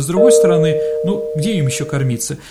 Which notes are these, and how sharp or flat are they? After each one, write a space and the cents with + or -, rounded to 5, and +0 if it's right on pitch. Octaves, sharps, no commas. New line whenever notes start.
A#4 -15 D#5 -35